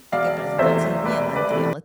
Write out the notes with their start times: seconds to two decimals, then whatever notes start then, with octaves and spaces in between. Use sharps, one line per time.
0.12 E1 D5 F5
0.58 E2 C3 E3 A3 C5 E5
1.05 E1 B4 D5
1.36 B4 D5
1.51 C3 E3 A3